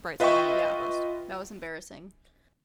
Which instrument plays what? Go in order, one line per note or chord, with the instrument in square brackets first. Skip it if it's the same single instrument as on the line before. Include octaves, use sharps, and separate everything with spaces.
[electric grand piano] F4 B4 D#5 E5 G5 C#6